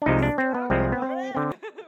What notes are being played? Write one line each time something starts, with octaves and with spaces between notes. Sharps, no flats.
D4
C2 C3 F3 G#3 D#4
D4
C4
B3
C2 C3 F3 G#3 C4
B3
C4
D3 C4